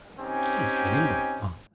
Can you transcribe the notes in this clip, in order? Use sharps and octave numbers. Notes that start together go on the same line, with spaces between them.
C4 C#4 D#4 G4 G#5